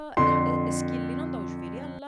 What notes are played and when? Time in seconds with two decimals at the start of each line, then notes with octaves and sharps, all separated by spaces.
0.17 F2 D3 C6